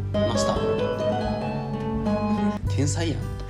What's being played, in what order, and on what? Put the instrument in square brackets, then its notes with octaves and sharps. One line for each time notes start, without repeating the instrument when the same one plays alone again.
[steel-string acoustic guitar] G#3 D#5
C#5
E2
A4
G#2 B4
D#5
A3 F#5
G#5
C#3 A5
A3
G#3 G#5
G#3